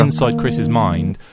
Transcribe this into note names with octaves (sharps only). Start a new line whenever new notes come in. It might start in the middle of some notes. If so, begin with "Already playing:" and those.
Already playing: D#3 A#3
A#3
D#3
F#3